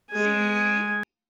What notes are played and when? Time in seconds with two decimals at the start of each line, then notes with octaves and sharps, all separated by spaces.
0.11 G#3 G#5